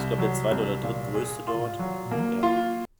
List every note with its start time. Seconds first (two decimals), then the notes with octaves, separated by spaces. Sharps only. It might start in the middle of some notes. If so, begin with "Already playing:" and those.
Already playing: C2
0.18 F#3
0.51 C2
0.83 A#2
1.15 G#4
1.47 F4
1.79 F#3
2.11 A#3
2.43 F4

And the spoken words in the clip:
Ich glaube, der zweite oder drittgrößte dort. Ja, mhm. ja.